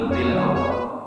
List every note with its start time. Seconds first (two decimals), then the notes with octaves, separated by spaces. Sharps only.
0.09 F2 C#5
0.32 D3 F#3
0.55 F2 C#5
0.69 B4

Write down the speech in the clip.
itu pilih Allah.